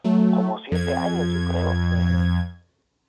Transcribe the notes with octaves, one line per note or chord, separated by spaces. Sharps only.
F#3 A3
F2 G#6